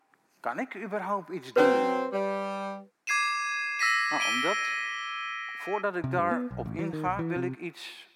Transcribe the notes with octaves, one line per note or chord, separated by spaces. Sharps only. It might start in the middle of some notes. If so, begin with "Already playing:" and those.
F#3 C4 B4 C#5
G3
D6 G#6 C7 D#7 E7
E6 A#6 B6 D#7
D7 D#7 G7
C3
G2
B3
B1
A1
E3
D#3
B1
E3
C3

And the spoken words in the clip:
Kan ik überhaupt iets doen? Nou, omdat, voordat ik daarop inga, wil ik iets